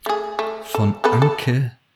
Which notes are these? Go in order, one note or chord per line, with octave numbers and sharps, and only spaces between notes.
A3 G#4
A3
A4
B3 A4 B4
A4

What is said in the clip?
Von Anke